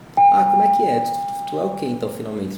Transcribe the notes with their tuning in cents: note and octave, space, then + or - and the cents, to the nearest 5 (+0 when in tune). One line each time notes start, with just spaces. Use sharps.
G5 +45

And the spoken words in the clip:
Ah, como é que é? Tu, tu, tu é o que então, finalmente?